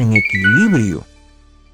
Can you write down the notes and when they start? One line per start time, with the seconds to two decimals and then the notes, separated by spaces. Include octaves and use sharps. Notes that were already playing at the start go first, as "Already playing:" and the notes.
0.16 C#7
0.25 D7
0.35 B6
0.44 F#6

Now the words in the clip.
en equilibrio.